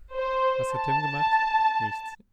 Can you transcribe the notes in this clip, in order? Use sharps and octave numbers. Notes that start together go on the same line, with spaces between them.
C5
A5